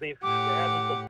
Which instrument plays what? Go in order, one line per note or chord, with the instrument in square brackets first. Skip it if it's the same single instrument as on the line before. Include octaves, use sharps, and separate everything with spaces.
[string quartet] A2 G4 F#5 [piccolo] D6